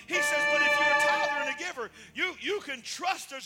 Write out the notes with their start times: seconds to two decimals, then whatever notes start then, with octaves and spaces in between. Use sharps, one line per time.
0.14 D5 A5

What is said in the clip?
He says, but if you're a tither and a giver, you, you can trust there's